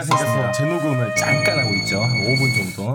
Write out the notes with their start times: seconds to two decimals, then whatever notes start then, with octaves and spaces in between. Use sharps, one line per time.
0.11 D#5 C6
1.16 A1 C#7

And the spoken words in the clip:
있었습니다. 재녹음을 잠깐 하고 있죠. 한 5분 정도.